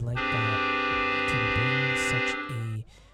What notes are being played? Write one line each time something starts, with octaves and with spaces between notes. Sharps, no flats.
C4 D4 G4 G#4 B4 C5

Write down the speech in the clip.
like that can bring such a